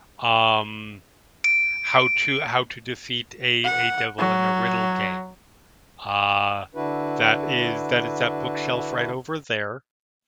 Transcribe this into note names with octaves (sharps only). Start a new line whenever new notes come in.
D7
F#5
F#3
D3 D4 E4 F#4 B4